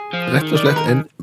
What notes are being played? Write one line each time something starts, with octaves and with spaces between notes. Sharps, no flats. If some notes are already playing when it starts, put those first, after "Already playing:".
Already playing: G#4
F3
D#3
D5
B4
A#4
G#4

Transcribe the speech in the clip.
rett og slett en